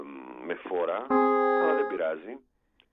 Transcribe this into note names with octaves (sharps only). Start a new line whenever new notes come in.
C4 G#4